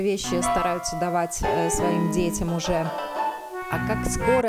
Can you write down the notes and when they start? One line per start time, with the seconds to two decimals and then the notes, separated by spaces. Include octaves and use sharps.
0.24 B2 C#6
0.42 E5 F5 B5 C#6 D6 E6
1.43 G4 G#4 D5 F#5 G#5 A5
1.77 D#3 G#3 D#5 B5
2.48 C4
2.64 F#3 C4 C#4 D#4
2.83 F3 A3 C4 D4 E4
2.98 D4 A4 C5 A5 B5
3.15 D#4 F#4 B4 F5 A5
3.52 F#4
3.72 B1 B2
4.20 F#1 D#2 A#4 C5 G#6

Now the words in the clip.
вещи стараются давать э, своим детям уже. А как скоро